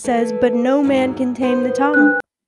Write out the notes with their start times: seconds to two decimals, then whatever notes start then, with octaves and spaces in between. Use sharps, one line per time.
0.04 E3 A3
0.83 E2 G#2 F#3
1.41 D#3 B3 C5
1.94 D4 F#6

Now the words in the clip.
says, But no man can tame the tongue.